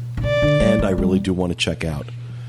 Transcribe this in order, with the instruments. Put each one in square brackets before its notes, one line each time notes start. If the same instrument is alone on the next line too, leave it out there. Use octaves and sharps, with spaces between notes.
[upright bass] C3
[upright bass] C#3 [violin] D5
[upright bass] D3
G3
G#3
G3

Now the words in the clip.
And I really do want to check out